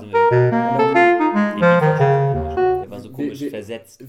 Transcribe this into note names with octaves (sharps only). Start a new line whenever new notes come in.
A#4
B2
A#3
A4
F4
D#4
G#3
F3
D#3
C#3
D#2
F#4